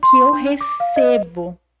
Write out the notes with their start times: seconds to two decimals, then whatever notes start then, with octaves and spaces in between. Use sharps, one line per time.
0.03 C6
0.33 D4
0.61 D6
0.80 F5
0.96 D#5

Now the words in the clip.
que eu recebo